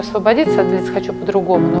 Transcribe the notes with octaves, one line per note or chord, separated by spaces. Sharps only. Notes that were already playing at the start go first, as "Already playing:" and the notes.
Already playing: A#2 G#3
B2 F#3 G#4
C#3 E3 G#3 E4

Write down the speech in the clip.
освободиться, а хочу по-другому, но